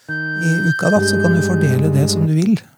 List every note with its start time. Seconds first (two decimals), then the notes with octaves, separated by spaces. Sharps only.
0.09 D#3 G6
0.96 G2 G#3 G4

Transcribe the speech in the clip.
i uka, da, så kan du fordele det som du vil.